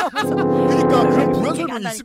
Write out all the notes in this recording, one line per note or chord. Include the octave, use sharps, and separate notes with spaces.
G#2 D3 F3 G#3 B3 C4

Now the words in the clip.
그러니까 그런 네, 부연 그렇게 설명이 있을.